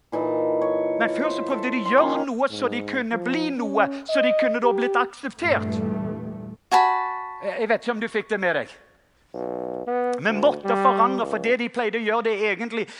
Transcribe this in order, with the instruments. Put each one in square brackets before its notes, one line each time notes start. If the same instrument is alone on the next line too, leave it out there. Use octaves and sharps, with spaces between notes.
[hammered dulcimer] A#2 E3 D#4 A4
C#5
C5 E5
A4
F5 C6
D#3 F3 A#3 C#4
[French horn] G#2
F3
C#4
D#5
G4
[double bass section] E2 G2 A#2 E3 G3 A3
[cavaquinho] F#4 G#5 A5 B5
[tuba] B1
B3
D2
G3
C#2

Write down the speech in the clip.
Men før så prøvde de å gjøre noe så de kunne bli noe, så de kunne da blitt akseptert. Jeg vet ikke om du fikk det med deg. Vi måtte forandre, for det de pleide å gjøre, det er egentlig